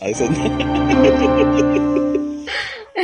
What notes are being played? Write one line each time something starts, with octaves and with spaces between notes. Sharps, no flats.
D2 C3 D4 G5
C4